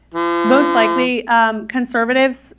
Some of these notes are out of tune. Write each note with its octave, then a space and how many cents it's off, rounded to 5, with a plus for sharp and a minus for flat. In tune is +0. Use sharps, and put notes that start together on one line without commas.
F3 -40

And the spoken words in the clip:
most likely um, conservatives,